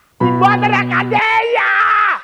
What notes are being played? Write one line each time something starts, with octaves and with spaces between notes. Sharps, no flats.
B2 B5